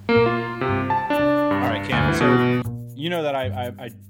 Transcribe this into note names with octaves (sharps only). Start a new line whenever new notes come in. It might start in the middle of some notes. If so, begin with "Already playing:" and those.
A#3
F4
C3
A5
D4
G2
D2
E3
B2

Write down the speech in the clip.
All right, Cam. So you know that I, I I